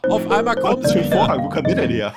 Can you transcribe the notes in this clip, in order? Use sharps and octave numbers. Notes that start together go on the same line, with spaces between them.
A2 F3 C4 D#4 C5
A#4
C5
F2 D3 G3 A#3 D5
D#5
G5
F5
F2 D#3 G3 C4 D#4 D#5